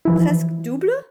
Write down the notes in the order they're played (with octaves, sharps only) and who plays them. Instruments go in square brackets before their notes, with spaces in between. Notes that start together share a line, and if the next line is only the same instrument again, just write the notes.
[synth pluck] E3 F3 E4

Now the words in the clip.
presque double,